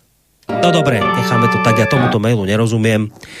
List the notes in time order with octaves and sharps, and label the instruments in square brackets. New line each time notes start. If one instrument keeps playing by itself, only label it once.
[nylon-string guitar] G3 G4 [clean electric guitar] A#3 [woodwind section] A#4 D#5
[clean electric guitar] F#3 [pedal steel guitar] A4 D5 [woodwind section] A5 D6
[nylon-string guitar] C#5
[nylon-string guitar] D#2 [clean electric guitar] F#3 F#4 G4 [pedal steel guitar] G#3 D#4 [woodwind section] B3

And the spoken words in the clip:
No dobre, necháme to tak, ja tomuto mailu nerozumiem.